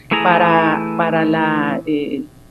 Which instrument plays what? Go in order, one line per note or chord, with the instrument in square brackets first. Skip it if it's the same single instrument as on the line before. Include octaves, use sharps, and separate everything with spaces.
[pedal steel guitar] E3 A3 E4 G#4 A#5